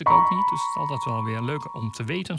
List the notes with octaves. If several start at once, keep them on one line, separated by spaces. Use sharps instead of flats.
A#5 B5 C#6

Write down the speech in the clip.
ik ook niet. Dus het is altijd wel weer leuk om te weten.